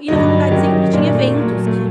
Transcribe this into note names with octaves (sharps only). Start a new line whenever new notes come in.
G2 D3 F#3 D#4
F#2 D#3 F#3 G4
D#4
A#2 F#3 D4
A3
A#2 F#3
A3